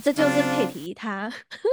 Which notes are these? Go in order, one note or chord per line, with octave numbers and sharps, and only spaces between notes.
C#3 F#3 C4 D4 F4